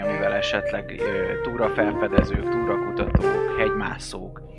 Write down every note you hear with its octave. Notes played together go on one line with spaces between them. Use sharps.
D5
A#4
C5
A#4
G4
D#4
F4
G4
F4
G4
A4
G4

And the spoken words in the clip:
amivel esetleg ö, túrafelfedezők, túrakutatók, hegymászók